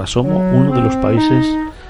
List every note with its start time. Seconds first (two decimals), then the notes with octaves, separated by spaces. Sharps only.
0.24 F#3
0.69 C4
1.16 D#4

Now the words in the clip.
asomo uno de los países